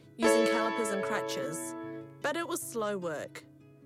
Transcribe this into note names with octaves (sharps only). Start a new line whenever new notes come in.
E4 A4 C#5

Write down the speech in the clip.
using calipers and crutches, but it was slow work.